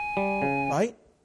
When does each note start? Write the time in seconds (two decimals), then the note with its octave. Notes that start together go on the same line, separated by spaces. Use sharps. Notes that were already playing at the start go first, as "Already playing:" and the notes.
Already playing: G#5
0.17 G3
0.42 C#3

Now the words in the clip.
right?